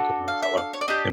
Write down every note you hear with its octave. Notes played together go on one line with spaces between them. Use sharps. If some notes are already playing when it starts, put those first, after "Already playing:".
Already playing: D4 F#4 A4
F5
E5
F5
C#5
D5
D4 G4 D#5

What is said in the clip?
comme euh, enfin voilà, il y